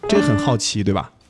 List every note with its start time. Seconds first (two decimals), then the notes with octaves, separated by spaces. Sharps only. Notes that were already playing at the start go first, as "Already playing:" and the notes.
0.03 G#4
0.09 A3
0.15 D4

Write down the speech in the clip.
这个很好奇，对吧？